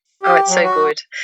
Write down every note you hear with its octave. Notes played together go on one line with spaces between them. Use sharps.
G4
F#3
F#4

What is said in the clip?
oh, it's so good.